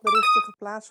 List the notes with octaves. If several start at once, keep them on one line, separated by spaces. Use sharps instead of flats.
D6
E6
D#6